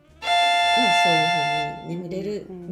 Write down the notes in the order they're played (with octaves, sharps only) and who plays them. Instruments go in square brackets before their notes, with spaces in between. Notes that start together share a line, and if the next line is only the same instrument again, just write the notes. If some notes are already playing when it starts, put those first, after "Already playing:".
[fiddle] F5 A5